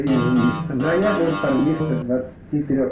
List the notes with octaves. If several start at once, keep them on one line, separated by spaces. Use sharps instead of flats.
G#2 D#3
G2 D3 E3
G2
G2
G2
F#2
G2
D#3